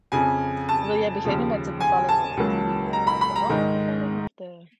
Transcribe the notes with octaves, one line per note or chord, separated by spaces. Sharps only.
F2 C#3 F3 G#5
A5
D#2 C#3 F3
G#5
A5
C#2 C#3 F#3 A#3
A#5
B5
B5
A#5
G#2 D#3 G#3